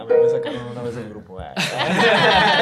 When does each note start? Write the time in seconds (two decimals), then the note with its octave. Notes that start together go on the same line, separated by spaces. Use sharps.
0.09 A#4 B4 D#5 F#5